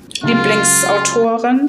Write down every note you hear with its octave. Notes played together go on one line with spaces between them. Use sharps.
C#2 F#3 F4